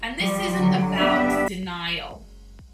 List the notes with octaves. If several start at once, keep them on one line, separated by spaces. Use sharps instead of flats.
F3 G3
D3 F#3
B3 D4 G4 E5